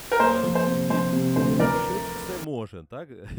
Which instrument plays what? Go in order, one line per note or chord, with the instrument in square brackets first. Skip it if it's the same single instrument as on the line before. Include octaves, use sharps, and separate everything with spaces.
[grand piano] A#4
[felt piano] A#3 [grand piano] C5
[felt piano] F3
[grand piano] C5
[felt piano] C3
[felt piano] F3 [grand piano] C5
[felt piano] C3
[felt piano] D2 [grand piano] C5
[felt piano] E3 [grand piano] A#4 D5